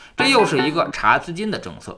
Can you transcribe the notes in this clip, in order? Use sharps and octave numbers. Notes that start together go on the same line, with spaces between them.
D3 F#3 C#4 F#4 A4
G4 B4
F#4 A4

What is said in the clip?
这又是一个查资金的政策。